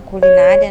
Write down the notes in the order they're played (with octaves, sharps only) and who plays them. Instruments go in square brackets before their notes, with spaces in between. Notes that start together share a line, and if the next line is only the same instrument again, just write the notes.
[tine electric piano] C#5